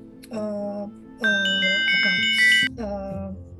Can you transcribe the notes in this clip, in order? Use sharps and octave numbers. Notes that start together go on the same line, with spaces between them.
G6
F#7
C7
C#7
G6
F#7
B6
F#7